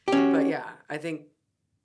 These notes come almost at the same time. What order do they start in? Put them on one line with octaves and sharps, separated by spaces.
G4 C#4 F#4